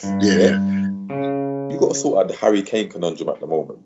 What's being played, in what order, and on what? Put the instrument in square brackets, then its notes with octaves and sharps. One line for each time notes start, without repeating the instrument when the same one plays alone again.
[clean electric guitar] G2
C#3